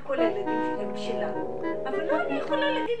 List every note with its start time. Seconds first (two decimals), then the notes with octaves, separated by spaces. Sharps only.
0.18 B2 E4
0.46 B3 D#4
0.76 G#3
1.05 B2
1.33 D#2 D#4
1.62 G#3 E4
1.92 C#3 G4
2.11 D#4
2.20 D#2
2.30 C#4
2.49 D#2 D#4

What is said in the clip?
כל הילדים הם שלנו, אבל לא אני יכולה להגיד